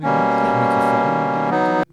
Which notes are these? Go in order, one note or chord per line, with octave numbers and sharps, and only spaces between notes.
B2 G3 A#3 C#4
F#3 B3 D#4